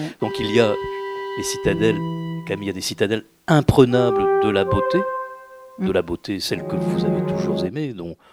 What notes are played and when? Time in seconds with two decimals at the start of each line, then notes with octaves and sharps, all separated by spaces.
0.21 G4 B5
1.65 E3
3.91 G4
4.67 C5
6.47 D#3 F3 F#3 G#3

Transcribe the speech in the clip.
Donc il y a les citadelles, Camille, il y a des citadelles imprenables de la beauté, de mm. la beauté, celle que vous avez toujours aimée, dont